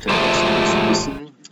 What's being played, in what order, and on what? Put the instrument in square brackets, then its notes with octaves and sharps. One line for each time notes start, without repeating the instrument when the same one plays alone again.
[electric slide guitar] F3 F#3 G#3 A3 G4 C5